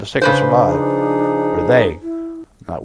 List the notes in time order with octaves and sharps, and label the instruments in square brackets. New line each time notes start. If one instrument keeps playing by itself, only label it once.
[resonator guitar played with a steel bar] C#3 B4 C5 [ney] D4
[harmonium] F3 D#4 G#4
[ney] E4